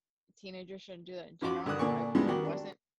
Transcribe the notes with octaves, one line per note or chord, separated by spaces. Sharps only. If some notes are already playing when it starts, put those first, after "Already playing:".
F#2 F3 F4 F#4 D6
G2 D3 D#3 D#6 F#6
A#2 D3 A#3 D5 G#5 C#6
E3 F3 G3 G#3 B3 D4
D#3 F#4 G4
D4